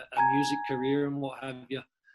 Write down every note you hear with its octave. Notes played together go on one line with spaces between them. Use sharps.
G#5 A#5 G#6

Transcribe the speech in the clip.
a music career and what have you.